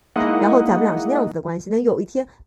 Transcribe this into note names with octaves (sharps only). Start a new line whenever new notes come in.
G#3 A#3 D#4 E4 D#5 F#5